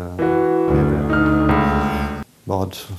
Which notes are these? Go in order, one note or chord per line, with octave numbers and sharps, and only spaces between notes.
E3 F#4
D2
D#4 F6
C#2